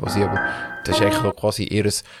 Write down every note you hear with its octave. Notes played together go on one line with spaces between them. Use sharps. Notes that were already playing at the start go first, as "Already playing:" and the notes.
B1
G6
D#4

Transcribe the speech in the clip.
Was sie aber, das ist eigentlich quasi ihres,